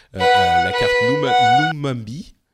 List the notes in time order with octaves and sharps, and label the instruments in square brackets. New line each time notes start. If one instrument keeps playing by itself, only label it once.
[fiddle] B4 [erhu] F#5
[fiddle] B4
[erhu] F#5